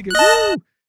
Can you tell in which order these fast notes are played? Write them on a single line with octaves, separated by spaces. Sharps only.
F#6 D#5 A5